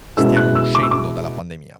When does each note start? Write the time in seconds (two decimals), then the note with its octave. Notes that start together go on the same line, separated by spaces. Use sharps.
0.17 B2 G#3 C#4 E4 E6
0.36 F#6
0.55 E6
0.75 D6
0.83 E6
0.91 D6